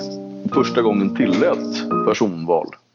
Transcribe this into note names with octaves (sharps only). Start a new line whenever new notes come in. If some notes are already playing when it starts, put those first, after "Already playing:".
Already playing: C3 G3 D4
A#2 F3 A#3 D#6
A#2 G#3 D4
F3 G#3 D#6